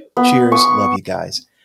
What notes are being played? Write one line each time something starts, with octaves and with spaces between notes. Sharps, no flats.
B3
C#6